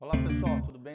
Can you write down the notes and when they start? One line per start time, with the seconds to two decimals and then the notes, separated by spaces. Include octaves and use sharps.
0.13 D2 C3 A3 C4
0.29 A#3 D4
0.46 A3 C4